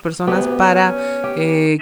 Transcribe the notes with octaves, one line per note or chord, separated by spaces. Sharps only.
D2 B3 G4
C#4
G4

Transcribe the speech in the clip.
personas para eh,